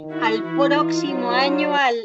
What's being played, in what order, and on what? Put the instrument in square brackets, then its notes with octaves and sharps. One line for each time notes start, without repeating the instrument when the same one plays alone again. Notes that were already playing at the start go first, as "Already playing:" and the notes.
Already playing: [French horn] D#3
[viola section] E4 F#4
[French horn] E3 [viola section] E4 F#4
[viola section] D#4 F4
[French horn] F#3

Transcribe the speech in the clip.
al próximo año, al,